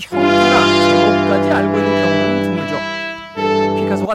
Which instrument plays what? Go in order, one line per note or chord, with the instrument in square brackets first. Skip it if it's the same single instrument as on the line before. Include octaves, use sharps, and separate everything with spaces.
[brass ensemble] G2 E3 F4
E4
E4
G2 E3 A4